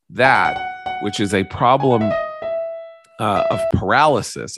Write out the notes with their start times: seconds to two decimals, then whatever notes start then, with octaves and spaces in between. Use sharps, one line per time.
0.24 G#5
0.35 F#5
0.45 F#5
0.56 F#5
0.86 F#5
1.80 G#5
1.91 F#5
2.01 E5
2.10 D#5
2.42 E5
3.36 E5
3.51 E5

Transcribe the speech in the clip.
that which is a problem uh, of paralysis